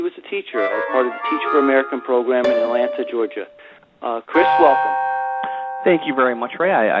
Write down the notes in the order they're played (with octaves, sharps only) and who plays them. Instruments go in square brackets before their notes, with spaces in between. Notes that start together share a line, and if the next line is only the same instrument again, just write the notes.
[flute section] E5 C6 D6
A#4 B4 C#5
D4 A5 C#6
F5
A4 A#5 D6
F4 G#4 D#6
[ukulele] D5
[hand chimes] C5 G5 A#5 C#6 G6